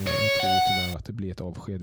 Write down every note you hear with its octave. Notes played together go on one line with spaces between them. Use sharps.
C#5
F#5